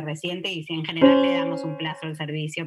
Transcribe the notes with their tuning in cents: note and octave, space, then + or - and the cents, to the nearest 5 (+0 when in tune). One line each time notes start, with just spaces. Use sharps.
C#4 +0 C5 -15